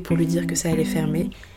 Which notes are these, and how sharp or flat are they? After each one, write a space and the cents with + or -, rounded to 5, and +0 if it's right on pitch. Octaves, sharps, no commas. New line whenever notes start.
E3 +0 C4 +45
G3 -5 B3 +5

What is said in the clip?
pour lui dire que ça allait fermer,